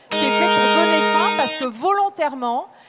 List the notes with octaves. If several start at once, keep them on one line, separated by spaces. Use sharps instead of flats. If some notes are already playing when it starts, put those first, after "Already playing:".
G#3 D#4 A#4